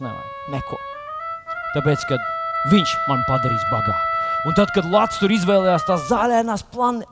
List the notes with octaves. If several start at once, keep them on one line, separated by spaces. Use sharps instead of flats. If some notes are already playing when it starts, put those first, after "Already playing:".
Already playing: C#5
D5
D#5
E5
E5
F5
E5
F5
E5
F5
E5
F5
E5
F5
E5
E5
F5
E5
F5
F5
E5
E5
D#5
D5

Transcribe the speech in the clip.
nevajag. Neko. Tāpēc, ka Viņš man padarīs bagātu. Un tad, kad Latvijas tur izvēlējās tās zaļās